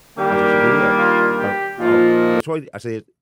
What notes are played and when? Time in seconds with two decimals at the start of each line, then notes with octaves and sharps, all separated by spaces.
0.17 D#3 G3 A#3 D4 G4
0.99 F4
1.38 G4
1.79 A#2 F3 A#3 D#4 F4